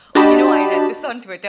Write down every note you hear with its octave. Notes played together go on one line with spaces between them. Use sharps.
D4 F#4 G4 D#5 A5 B5